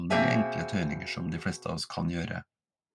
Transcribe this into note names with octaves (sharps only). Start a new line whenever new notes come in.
B2 A#3 C4 G#4 E5 G#5